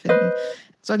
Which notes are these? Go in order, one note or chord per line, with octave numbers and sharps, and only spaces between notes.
B4 C5 D#5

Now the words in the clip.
finden. Sollen